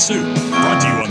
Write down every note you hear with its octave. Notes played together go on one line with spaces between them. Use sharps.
G#3 B3 G#4
F2 C#6 G#6 D7
G#2 C#3 D4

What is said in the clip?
Sue. Brought to you on